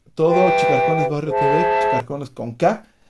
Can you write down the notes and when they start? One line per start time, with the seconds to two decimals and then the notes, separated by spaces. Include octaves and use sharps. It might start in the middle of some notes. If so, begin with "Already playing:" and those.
0.23 G4 B4 E5 G5
1.25 G#4 C5 E5 A5